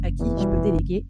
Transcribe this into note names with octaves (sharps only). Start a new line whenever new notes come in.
E2 E3
B2 G3
E2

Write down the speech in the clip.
À qui je peux déléguer?